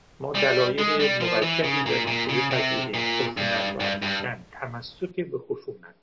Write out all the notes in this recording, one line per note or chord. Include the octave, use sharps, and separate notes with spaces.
G3
G#3
G3
F3
E3
C#3
A#2
A#2
C#3
C3
A#2
G2
G2
G2